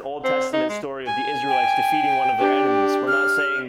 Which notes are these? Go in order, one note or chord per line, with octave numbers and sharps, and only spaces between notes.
C4
D#4
G#3
G#5
G5
D4 G4
F6